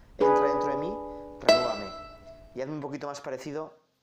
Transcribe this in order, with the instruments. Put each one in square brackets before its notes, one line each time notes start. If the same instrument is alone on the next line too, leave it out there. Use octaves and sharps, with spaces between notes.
[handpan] D4 G#4 B4
[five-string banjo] E5